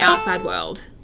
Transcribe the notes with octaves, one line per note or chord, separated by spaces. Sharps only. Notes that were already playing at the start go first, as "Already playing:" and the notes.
F#5
F4
A4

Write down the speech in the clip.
outside world.